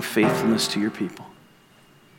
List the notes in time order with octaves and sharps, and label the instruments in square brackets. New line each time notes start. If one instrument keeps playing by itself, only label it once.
[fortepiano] G#1 F2 D#3 G3 D#5 A5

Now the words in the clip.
faithfulness to your people.